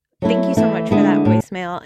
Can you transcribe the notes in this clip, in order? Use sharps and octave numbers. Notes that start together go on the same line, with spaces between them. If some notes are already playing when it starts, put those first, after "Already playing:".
F#3 A3 E4
E3 A3 E4
D3 G#3 B3 E4
A2